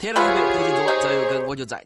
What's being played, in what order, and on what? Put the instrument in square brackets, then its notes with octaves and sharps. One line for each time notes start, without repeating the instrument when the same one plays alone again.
[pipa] E3 F3 B3 [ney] F4 [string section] G4 G#4 C#5
[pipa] D#4 [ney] C5